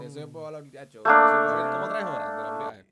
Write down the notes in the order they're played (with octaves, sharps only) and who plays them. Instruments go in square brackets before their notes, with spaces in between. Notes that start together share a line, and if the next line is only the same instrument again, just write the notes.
[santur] A3 A#3 D4